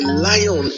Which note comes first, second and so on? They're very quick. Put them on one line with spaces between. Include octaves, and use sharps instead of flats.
G3 F#2 F3